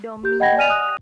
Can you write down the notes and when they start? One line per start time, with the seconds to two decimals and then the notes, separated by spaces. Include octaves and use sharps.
0.24 G4 G6
0.40 D#5 F#5 G5 B5 G#6 A#6
0.57 D5 G#5 F6 D#7 F7
0.70 D#6 F#6